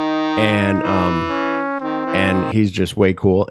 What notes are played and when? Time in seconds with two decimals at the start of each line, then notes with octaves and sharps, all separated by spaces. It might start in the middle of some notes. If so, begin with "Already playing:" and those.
Already playing: D#3 D#4
0.78 E3
1.30 C#4
1.80 D#3 C4
2.06 E3
2.31 D#3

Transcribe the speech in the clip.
And, um, and he's just way cool.